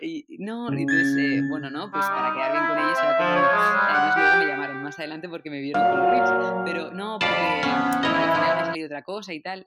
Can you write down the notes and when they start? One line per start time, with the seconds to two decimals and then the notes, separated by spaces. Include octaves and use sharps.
0.68 C#3
0.88 G#6 A6
1.94 G3
2.12 D#4
2.40 E5
2.54 E4
2.77 C4
2.97 E5
3.19 F3
3.36 C#5
3.52 G#3
3.74 G3
3.93 F#5
4.16 G4
5.74 A#2 F#3 F5
7.21 F2 F4 D5 A5 B5
7.63 B3 C#4
8.03 E3 E4 C#5 D#5
8.35 F3